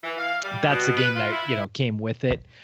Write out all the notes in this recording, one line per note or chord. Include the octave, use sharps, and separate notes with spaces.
E3
F5
G3
B2
B4
F4
E4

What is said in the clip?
that's the game that you know came with it.